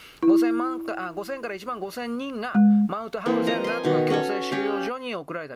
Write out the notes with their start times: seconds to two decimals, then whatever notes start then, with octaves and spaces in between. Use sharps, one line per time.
0.23 E4
2.55 G#3
3.26 E3 A#3 C4 A4
3.46 F3 D#5 A#5
3.64 G#5 C6
3.84 B2 D#3 F#4
4.10 C#4 F#4 A4 C#5
4.51 C#4 G4 F5